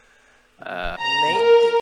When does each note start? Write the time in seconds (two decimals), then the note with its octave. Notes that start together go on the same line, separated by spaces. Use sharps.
0.99 A#5
1.37 A#4